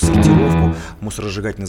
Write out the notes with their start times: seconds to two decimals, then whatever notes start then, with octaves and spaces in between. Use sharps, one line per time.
0.03 E2
0.14 G#2
0.24 D#3
0.35 E2